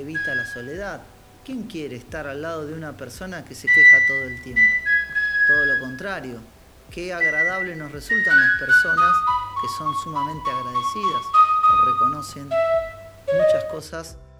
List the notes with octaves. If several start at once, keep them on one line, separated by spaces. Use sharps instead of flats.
G#6
B6
B6
G#6
G#6
B6
A#6
F#6
G#6
F#6
D#6
B5
C#6
C#6
B5
C#6
C#6
C#6
D#6
D#6
E5
C#5
D#5